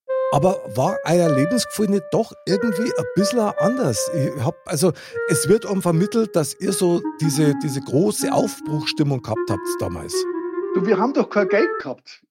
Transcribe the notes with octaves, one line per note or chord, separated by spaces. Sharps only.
C5
C#5
D5
B4
A#4
B4
B4
D5
D5
C5
A#4
G#4
G#4
D#4
C#4
C4
C#4
C#4
D#4
F4
E4
F4
F#4
F4
E4
F4
F4
G4
F4
G4
F#4
F#4
G#4
A4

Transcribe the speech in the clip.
Aber war euer Lebensgefühl nicht doch irgendwie ein bisschen anders? Ich hab, also, es wird um vermittelt, dass ihr so diese, diese große Aufbruchstimmung gehabt habt damals. Du, wir haben doch kein Geld gehabt.